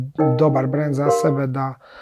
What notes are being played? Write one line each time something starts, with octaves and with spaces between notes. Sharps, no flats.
D#4 A#4 D#5 G5
G4 A#4 F5 C6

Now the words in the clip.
dobar brand za sebe da